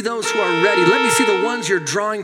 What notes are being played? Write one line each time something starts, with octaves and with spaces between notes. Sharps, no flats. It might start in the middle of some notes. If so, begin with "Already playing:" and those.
A4 A#4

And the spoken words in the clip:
those who are ready. Let me see the ones you're drawing